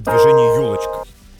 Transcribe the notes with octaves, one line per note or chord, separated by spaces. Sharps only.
G#4 A#4 C5 D#5